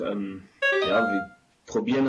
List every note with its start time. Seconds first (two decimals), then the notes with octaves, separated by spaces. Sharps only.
0.62 C#5
0.72 G4
0.82 D#5
0.92 F5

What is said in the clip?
Ähm, ja, wir probieren